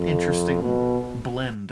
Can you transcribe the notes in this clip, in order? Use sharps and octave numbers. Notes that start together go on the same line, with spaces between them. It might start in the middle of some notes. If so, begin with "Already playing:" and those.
Already playing: F2
B2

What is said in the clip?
interesting blend